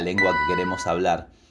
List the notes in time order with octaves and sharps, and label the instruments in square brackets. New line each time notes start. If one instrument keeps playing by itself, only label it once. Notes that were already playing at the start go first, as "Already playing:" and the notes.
[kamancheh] B5 F#6 [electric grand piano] B6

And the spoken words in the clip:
lengua que queremos hablar.